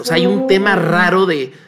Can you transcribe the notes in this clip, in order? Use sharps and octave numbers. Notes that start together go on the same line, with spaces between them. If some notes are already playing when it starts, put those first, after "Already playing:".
B3
C4
A3
G#3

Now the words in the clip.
O sea, hay un tema raro de